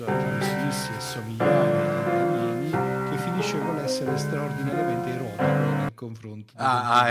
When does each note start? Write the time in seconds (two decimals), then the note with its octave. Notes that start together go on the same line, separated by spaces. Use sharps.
0.07 D2 C3 G3
0.41 G3 G4
1.40 G#1 G2 D3 F3 D4
2.06 F3 F4
2.73 C2 C3 G3 G4
3.39 G#3 G#4
3.61 D#4 D#5
3.84 C4 C5
4.06 D2 D3 G#3
4.72 F3 F4
5.39 G1 G2 D3 C4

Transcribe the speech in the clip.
travestirsi e somigliare agli alieni che finisce con l'essere straordinariamente erotico nel confronto di ah,